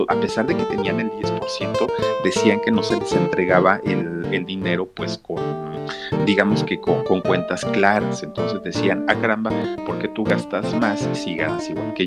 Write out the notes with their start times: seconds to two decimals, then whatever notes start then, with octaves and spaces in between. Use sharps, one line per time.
0.10 A2 G3 A#3 A#4
0.29 A4
0.48 A2 G3 A#3 G4
0.59 A4
0.70 G4
0.78 A#4
0.85 A2 F3 A3 A4
1.23 A2 F3 A3 A4
1.42 C5
1.61 A2 A3 D5
1.74 C5
1.88 A#4
1.99 A2 A3 C5
2.36 A2 A3 A#4
2.74 A2 A3
2.90 F4
3.01 G4
3.11 D3 F3 A#3 A4
3.49 D3 F3 A#3
3.86 D3 G3 A#3
4.24 D3 G3 A#3
4.62 A2 F3 A3
4.99 A2 F3 A3
5.37 D3 A3 G4
5.74 D3 A3
6.12 C3 D#3 G3 A#3 A4
6.20 A#4
6.27 A4
6.50 C3 D#3 G3 A#3
6.87 C3 D#3 A3 A4
7.06 D5
7.25 C3 D#3 A3 D#5
7.62 C3 G3 A#3 D5
8.00 C3 G3 A#3
8.37 A#2 A3 D5
8.75 A#2 A3 D4
9.13 A2 G3 A#3
9.50 A2 G3 A#3 D#4
9.64 F4
9.78 D#4
9.88 A#2 F3 A#3
10.25 A#2 F3 A#3 D4
10.63 C3 F3 A3 C4
10.73 D#4
10.82 D4
11.01 C3 F3 A3
11.38 A2 A3 D#4
11.49 F4
11.59 D#4
11.76 A2 A3 D#4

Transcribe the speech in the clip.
a pesar de que tenían el 10%, decían que no se les entregaba el, dinero, pues con, digamos que con, cuentas claras. Entonces decían, ah, caramba, ¿por qué tú gastas más si ganas igual que